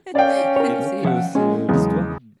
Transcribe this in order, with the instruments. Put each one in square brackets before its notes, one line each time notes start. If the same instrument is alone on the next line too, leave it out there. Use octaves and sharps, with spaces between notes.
[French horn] C#4 [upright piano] D5 F5 G5
[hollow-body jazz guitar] A#4 C#5
F3 E5 F#5
[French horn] G#3 [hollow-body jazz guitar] C#4
[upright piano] E2 C#3 [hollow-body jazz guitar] F#3 B3 [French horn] G#3